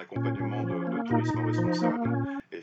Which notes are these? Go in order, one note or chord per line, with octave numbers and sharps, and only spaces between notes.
A#2 C#4
A#2
F3
A#3
A#2 D#4
A#2
F3
A#3
A#2 C#4